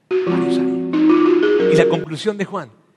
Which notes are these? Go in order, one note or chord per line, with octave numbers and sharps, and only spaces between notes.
F#4
F3 G#3 C4 F4
D#4
F4
F#4
G#4
F#3 C#4 A#4